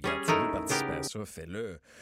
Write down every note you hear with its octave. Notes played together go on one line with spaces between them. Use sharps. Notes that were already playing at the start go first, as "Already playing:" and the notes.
G3 C#4 G#4
A3 D#4 E4 A#4
C#3 B3 G4 A#4